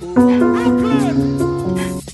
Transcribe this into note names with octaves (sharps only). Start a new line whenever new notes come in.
B3
F4
B3
C#3
C#3
F4
F#3